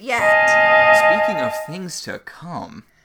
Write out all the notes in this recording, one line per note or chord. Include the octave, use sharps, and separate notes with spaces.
D#5 F5 G#5 A5